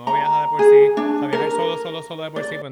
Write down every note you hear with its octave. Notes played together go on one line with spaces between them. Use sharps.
A#5
G#4
D4
A#4
D5